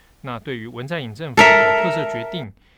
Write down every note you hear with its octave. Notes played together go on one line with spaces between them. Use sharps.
A4 A#4 E5